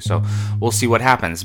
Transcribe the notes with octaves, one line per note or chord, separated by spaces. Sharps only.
G#2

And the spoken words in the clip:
So we'll see what happens.